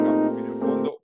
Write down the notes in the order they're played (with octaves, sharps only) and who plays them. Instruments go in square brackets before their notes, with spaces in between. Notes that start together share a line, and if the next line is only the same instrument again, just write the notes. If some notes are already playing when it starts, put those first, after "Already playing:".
Already playing: [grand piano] A#2 A3 C4 G4 A#4 [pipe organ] D#4
[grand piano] A#2 A3 C4 G4 A#4